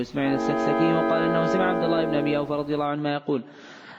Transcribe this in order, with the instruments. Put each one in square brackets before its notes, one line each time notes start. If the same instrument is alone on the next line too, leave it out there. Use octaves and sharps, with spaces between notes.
[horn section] A#3 C#4 E4 G#4 G5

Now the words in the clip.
إسماعيل السكسكي وقال أنه سمع عبد الله بن أبي أوفى رضي الله عنه ما يقول